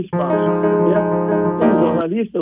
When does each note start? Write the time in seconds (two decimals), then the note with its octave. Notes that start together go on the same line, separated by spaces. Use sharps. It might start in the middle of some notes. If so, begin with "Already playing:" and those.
0.13 F3
0.30 G#3 D#4
0.46 F3
0.63 G#3 D#4
0.79 F3
0.95 G#3 D#4
1.11 F3
1.28 G#3 D#4
1.45 F3
1.61 A#3 D#4 G4 D5
1.77 F3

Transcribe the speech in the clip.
espaço, tá certo? Como jornalista,